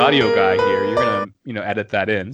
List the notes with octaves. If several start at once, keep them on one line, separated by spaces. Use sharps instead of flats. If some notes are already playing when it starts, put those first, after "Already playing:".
Already playing: B2 A#3 G#4
A#4
B4
D5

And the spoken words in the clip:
audio guy here. You're gonna you know edit that in.